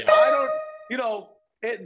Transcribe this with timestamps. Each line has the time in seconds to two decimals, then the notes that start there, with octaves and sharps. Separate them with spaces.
0.08 D#5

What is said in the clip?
Yeah. I don't, you know, It,